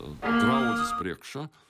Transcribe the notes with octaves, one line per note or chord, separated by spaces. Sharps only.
A#3
D#6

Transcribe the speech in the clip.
draudzes priekšā.